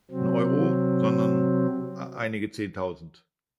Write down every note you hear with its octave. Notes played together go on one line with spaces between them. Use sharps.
C3 F#3 C4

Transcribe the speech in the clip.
ein Euro, sondern einige Zehntausend.